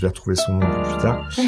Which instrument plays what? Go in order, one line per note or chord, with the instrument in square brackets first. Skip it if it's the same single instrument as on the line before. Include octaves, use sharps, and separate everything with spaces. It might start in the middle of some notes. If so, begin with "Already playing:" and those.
[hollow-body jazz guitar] E5
[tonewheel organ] D2 F6 [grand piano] F3 G3 A#3 [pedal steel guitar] G#3 D4